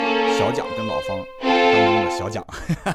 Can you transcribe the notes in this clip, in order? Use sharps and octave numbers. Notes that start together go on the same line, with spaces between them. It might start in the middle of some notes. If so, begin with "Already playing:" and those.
Already playing: A#3 C#4 A4
A#4
C5
C4 F4 A4